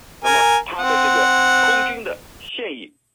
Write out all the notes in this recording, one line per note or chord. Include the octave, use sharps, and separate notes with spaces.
A#4 G#5
C4 F#5